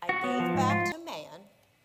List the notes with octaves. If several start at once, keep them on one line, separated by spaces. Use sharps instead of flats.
F#4
B3
F3
G#2
F4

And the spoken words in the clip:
I gave back to man